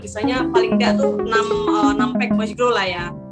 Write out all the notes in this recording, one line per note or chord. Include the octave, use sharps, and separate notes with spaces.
C#4
E4
F#4
G#3
G#3
G#4
F#4
G#4
G#4
E4
C#4
B3
G#3
G#3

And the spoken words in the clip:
Misalnya paling enggak tuh 6, uh, 6 pack Mojglo lah ya.